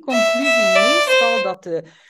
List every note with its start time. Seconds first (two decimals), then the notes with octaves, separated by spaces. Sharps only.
0.12 E5
0.44 E5
0.76 D5
1.09 C5